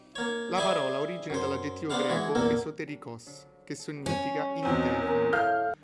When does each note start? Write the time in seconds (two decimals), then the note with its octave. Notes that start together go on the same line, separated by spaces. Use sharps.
0.16 A#3 C#5
0.57 G#4 D5 E5 G5 G#5 B5
1.30 F#2 C5
1.90 B3 D4 C5 D5 F5 F#5
2.09 E3 G#3 F#4
2.35 E2 A#2 A#3 A4
4.06 C#4
4.63 E2 B2 C4
5.01 A#4
5.33 A2 A4 F5 F6 G6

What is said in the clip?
La parola origina dall'aggettivo greco esoterikos, che significa interno.